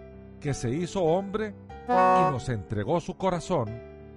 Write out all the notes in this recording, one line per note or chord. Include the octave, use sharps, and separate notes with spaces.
F#3 B3 F#4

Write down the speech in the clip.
que se hizo hombre y nos entregó su corazón